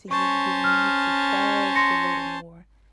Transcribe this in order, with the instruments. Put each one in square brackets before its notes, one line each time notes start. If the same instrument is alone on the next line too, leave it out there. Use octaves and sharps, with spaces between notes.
[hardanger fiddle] C#4 [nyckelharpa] C5 A5 [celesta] C#6
[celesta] F6
C6 A#6 C#7